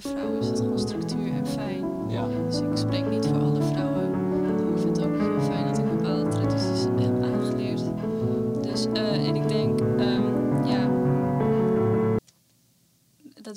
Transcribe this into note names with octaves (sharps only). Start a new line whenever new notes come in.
C#4
A3
B2
B2
G#3
E3
B3
C#3
C#4
F#3
E4
A2
B3
E3
D4
A2
C#4
A3
D3
D3
E4
C#4
F#3
F#3
D4
A3
E3
E3
D4
G#3
C#3
C#3
A3
E3
D4
A2
C#4
F#3
B2
B2
C#4
G#3
E4
E3
E4
A3
B2
B2
C#4
A3
E4
D3
E4
A3
B2
B2
B3
G#3
D4
C#3
B3
F#3
C#3
C#3
A3
F#3
A2
A2